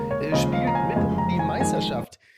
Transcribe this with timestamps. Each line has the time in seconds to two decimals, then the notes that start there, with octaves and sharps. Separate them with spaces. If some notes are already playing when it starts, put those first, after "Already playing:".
Already playing: D#2 C#3 G#3 A#4
0.11 C#5
0.32 D#2 C#3 F3 G#3 D#5
0.53 F5
0.67 A#5
0.75 G#5
0.96 F1 F2 C#3 G#3 G#5
1.18 A#5
1.39 G#5
1.60 F2 D#3 G#3 G#5